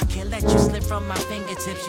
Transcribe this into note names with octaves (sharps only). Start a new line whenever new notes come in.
B1 A2 G#3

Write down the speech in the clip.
Can't let you slip from my fingertips.